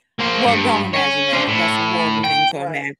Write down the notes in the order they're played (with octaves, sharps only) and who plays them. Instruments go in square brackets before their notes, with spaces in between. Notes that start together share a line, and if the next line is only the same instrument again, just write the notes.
[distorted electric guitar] A#3 C5
G2
C#5 G#5
D4 C5
A2
G5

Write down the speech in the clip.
Well, don't imagine that. That's a horrible thing to right.